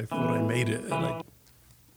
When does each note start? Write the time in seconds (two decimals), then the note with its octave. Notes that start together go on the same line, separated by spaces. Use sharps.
0.11 E3 G#3 B3 E4 A4
0.92 E3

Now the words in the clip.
I thought I made it, and I,